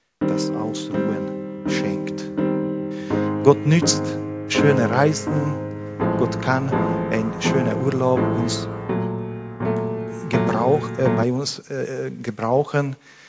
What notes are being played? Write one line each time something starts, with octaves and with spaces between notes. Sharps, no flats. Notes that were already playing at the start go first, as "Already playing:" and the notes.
D#3 G3 C4
D#3 G3 C4
D#3 G3 C4
D#3 G3 C4
G#2 D#3 G#3 C4
G#2 D#3 G#3 C4
G#2 D#3 G#3 C4
G#2 D#3 G#3 C4
A1 A2 F3 G#3 C4
A1 A2 F3 G#3 C4
A1 A2 F3 G#3 C4
A1 A2 F3 G#3 C4
A#2 F#3 A3
A#2 F#3 A3
A#2 F#3 A3
A#2 F#3 A3